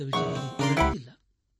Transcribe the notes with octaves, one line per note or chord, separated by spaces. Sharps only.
A#1 E2 F#5 C#6
C4
C#3 D4 A#4 D5 C6
C#2 C3 E4 G4 F#5 B5